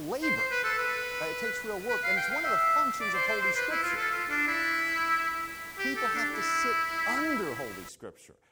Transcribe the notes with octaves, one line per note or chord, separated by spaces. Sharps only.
C5
C5
B4
A4
B4
B4
F5
G5
F5
E5
D5
C5
C5
C5
B4
E4
F4
A4
F4
D4
E4
G4
A4
D4
E4